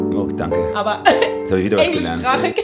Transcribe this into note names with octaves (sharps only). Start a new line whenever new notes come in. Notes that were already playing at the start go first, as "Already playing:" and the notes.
Already playing: G2 F#3 A3
A4 C5
A4 C5
A2 F#3 A3 B4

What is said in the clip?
Oh, danke. Aber Jetzt habe ich wieder was gelernt.